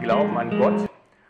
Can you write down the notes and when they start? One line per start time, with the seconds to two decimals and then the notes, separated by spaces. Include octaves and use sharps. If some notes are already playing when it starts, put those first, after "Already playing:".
Already playing: A#2 F3
0.11 G#3
0.32 F3
0.52 G#3
0.71 F#3